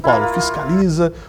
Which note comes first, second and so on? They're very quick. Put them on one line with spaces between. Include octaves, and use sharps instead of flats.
E4 F4 A#3